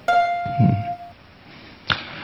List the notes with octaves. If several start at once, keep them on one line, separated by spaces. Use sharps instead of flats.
F5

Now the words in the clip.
음.